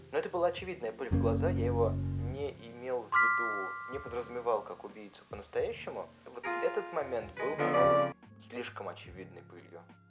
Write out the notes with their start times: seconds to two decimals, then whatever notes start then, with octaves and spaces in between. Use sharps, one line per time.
1.11 F#1 F#2 B2 A#3
3.12 C6 D6 F6 B6
6.44 F4 G#4 A#4
7.37 G#3 B4
7.59 D3 D#3 F3 B3
7.74 F2 C#3 D5 B5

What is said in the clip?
Но это была очевидная пыль в глаза, я его не имел в виду, не подразумевал как убийцу по-настоящему. Вот этот момент был, пожалуй, слишком очевидной пылью.